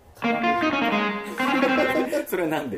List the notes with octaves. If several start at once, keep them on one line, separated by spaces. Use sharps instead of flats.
A#3
F4
D#4
C#4
A#3
G#3
C4
C#4
C4
C#4
C4
C4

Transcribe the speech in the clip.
要潤え それはなんで？